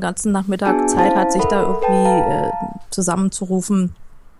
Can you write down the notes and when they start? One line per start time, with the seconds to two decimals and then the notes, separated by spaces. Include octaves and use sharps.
0.65 B3 D4 F#4 G#4 G#5 A5
0.99 C4 C#4 E4 C5 F5 A5
1.39 A4 A#4 E5 F#5 B5
1.82 A4 B4 G5 A5
2.05 F5 A5 A#5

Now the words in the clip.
ganzen Nachmittag Zeit hat, sich da irgendwie äh, zusammenzurufen,